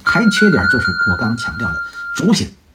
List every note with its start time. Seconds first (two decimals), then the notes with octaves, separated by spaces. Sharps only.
0.07 F6
0.37 F#6
0.52 F6
0.63 F6
0.69 F#6
0.85 F6
0.99 F6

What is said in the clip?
还缺点就是我刚强调的主品